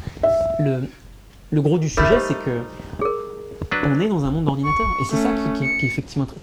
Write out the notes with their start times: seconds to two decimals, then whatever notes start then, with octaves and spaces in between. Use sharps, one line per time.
0.23 E5
1.97 G3 A3 E4 A#4
2.12 D#4 G4 C5
3.01 G#4 A#4
3.71 F#3 D4 B4
4.65 C#6
5.12 A3 C#4
5.63 C#7